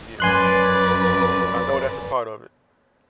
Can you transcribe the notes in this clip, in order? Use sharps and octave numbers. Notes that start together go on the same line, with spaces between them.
F#2 B4 D5 G#5 C6 F#6